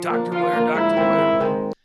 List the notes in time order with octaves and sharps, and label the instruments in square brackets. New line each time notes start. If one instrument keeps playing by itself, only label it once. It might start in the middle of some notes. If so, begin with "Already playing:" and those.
Already playing: [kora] F3
A#3 D4
[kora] F3 [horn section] F4
[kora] A#3 D4
[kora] G#2 [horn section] E4
[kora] D#3 G#3 C4
G#2
D#3 G#3 C4